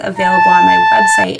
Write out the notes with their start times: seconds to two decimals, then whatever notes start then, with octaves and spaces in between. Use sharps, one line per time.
0.19 A5